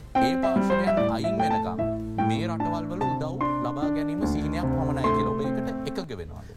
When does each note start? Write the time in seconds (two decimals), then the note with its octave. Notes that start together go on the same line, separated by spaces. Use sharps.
0.15 C4 G5
0.43 E5
0.56 G3
0.70 C5
0.87 E5
0.97 A2 D5
1.24 E5
1.38 A3 G5
1.51 A5
1.78 A2 E5
2.18 A2 G5
2.60 D4 A5
3.01 C3 A5
3.41 D4 C6
3.82 D4
4.22 D2
4.63 C3
5.04 A3 C6
5.44 C4